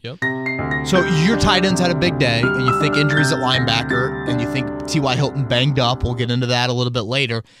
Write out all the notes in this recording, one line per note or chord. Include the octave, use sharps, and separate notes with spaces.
C3 A#6
C7
D2
A#6
G3 G6
D4
C3
D2
G3 F6
E6
D4
F6
A6
C3 G6
D2 A#6
G3 A6
D4